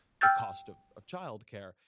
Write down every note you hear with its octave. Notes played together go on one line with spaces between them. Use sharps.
G5 E6 F6 G6 A6